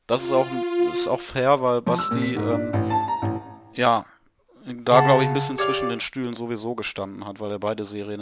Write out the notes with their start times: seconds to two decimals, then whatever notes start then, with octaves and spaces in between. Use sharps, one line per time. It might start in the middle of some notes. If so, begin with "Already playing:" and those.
0.11 F4
1.86 F3
1.99 E6
2.11 A#2
2.22 B6
2.36 G#2
2.51 D4
2.73 A1
2.90 A5
3.08 A#5
3.22 A1
4.92 C#3 F#5 A5 C6
5.58 G4 C#5 D5 F5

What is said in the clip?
das ist auch, ist auch fair, weil Basti, ähm, ja, da glaube ich ein bisschen zwischen den Stühlen sowieso gestanden hat, weil er beide Serien